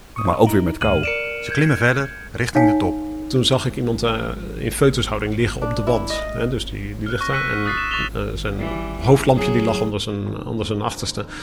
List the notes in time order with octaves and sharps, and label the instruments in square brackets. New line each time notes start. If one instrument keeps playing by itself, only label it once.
[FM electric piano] C#6 D#6
D#4 E4 A#5
[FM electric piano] D2 G#2 A3 [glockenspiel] F6 D#7 F#7
[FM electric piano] A#4 D5 [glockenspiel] C#7 D7 E7
[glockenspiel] G6 G#6
[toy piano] D#4 C#5 F5 G#5
[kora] D4
E4
D#5
[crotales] F6 F#6
C#6 A#6
E6 F#6 B6 C#7 D#7
D#6 F#6 A6 B6 C7
E7
C#6 A6 B6 E7 F7 G7
[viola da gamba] E3 G3
F#3 G#4